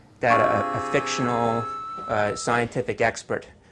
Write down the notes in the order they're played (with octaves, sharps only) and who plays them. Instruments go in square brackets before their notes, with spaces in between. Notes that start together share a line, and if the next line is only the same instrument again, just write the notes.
[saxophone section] C3 G#4 [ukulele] D4 F4 [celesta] C#6 [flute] E6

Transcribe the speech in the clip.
that a, a fictional uh, scientific expert,